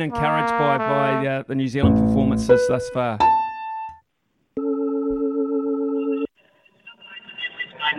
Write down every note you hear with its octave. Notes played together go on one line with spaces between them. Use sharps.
A#3
A3
A1
B4
A5
C#4 A4